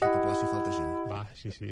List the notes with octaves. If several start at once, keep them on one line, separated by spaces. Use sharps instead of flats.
E4 G4 D#5 F#5